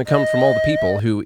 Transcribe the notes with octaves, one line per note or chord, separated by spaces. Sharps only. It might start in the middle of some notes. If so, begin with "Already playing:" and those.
D#5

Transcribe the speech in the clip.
to come from all the people who